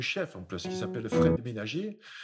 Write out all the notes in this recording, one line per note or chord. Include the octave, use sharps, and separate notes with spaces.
F#3
E2 A#2 E3 B3